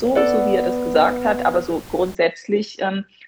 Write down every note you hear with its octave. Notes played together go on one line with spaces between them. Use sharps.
B3 A4 D5 F#5